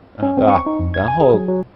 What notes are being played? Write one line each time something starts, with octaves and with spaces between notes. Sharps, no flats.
C#4
C4
C#6
D#4
F2
G#6
G#5
G#4
F#3
F#3